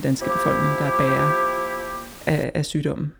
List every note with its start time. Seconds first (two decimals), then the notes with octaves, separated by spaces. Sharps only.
0.21 F3 A#3 E4 G4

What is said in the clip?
danske befolkning, der er bærer af, af sygdommen.